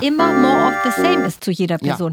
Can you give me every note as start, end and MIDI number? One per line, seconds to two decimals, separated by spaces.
0.19 0.72 38
0.19 1.26 67
0.19 1.26 74
0.19 1.26 77
0.97 1.24 42